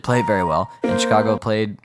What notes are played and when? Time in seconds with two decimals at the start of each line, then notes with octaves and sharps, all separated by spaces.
0.12 A#5
0.84 A#3 C5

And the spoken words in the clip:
play very well, and Chicago played